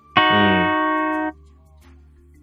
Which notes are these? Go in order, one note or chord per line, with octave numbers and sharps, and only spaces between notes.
D#4 F#4